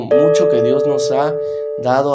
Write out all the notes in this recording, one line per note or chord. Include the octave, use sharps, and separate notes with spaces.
A4 D5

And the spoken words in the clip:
mucho que Dios nos ha dado